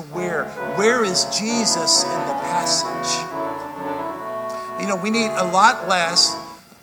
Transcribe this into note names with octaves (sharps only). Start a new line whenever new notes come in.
D2 D3 G#3
D2 C#3 F#3 B4
B4
A4
D2 C#3 F#3
D2 C#3 F#3 B3 D4
E4
D2 C#3 F#3 B3
E4
D4
C#4
E2 C#3 E3 D4
E4
E4
E2 C#3 E3 F#4
F#2 D3 F#3 E4
D4
D4
F#2 D3 F#3 D4
D4
E4
F#4
B2 A3
B2 A3
D2 D3 A3 G#4
D2 D3 A3 D5
D5
C#5
F#2 C#3 E3 A3 G#4
F#4
E4